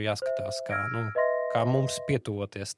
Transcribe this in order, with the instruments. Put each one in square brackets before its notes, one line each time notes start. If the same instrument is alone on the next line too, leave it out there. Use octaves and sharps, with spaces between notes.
[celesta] C5 E5
E6 F6 G#6 A#6 D7
B4 D#5 E5 C6 A#6